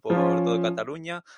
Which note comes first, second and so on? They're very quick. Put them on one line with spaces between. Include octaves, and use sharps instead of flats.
F3 F4 C#4